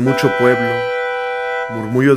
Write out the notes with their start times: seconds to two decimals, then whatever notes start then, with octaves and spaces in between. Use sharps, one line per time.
0.06 B4 E5 G5